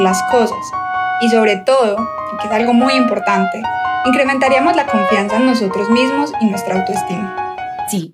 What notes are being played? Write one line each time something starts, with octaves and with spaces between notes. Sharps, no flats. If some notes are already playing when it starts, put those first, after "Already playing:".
Already playing: F#5 C#6
C6
A#5
C6
F#5 C#6
C#6
D#5 C#6
C6
G#5
F5
F#5
D#5 G#5
F5
F#5 A#5
C6
D#6
C#6
F5 C6
G#5
C#5 F#5
D#5
C5 A#5
A#4 C6
C6
A#5
G#5
A#4 F5
F#5
F#4 G#5
G#5
F#5
G#5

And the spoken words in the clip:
las cosas y sobre todo, que es algo muy importante, incrementaríamos la confianza en nosotros mismos y nuestra autoestima. Sí,